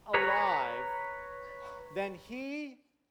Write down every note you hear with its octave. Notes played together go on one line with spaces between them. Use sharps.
B4 C#5 A#5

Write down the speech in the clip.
alive, then he